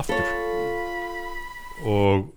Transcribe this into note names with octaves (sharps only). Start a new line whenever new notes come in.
F4 A4 C#5 B5